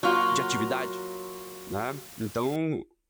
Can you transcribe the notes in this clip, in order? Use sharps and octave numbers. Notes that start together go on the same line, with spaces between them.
F#3 A#3 F4